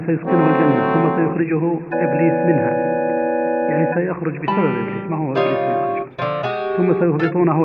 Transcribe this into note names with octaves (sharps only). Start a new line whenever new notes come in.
F#3 A3 C4
B3 E4 B4 C#5 D5 G#5
G3 A5 B5
G3 D#4 F4 C#5
D3 F3
G#3 F#4 G4
A4 F5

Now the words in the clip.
سيسكنه الجنة ثم سيخرجه إبليس منها. يعني سيخرج بسبب إبليس. ما هو إبليس سيخرجه؟ ثم سيهبطونه